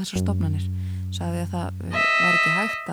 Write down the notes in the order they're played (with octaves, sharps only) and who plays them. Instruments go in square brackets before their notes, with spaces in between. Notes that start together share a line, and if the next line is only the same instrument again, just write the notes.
[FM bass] F#2
[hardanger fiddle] D#5 E5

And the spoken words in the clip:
þessar stofnanir. Sagði að það uh, væri ekki hægt